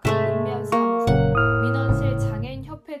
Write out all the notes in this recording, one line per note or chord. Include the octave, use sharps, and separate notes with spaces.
G#2 C3 G#3 A3 E5
A#3 C#6
F1 A#2 C#3 F#3 F#5
A2 D#6 F6
G1 G#2 C#3